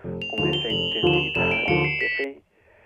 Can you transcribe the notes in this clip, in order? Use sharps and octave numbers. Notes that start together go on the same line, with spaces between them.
F1
F7
D#2 D3 F3 F7
G7
F1 F#7
F#7
D#2 D3 F3 E7
F7
F1 E7
D7
D#2 D3 F3 C#7
C7
B6